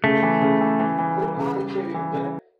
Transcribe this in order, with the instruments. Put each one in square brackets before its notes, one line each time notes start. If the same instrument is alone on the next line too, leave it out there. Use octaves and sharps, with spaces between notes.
[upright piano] C#3 [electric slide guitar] A3
[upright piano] E3
C#3
E3
E3
E3
G3
C#3
G3
G3
E3
C#3